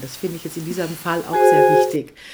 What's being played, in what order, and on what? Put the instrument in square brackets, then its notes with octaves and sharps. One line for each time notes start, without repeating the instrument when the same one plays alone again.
[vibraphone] F#4 G#4 C5 [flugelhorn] G#5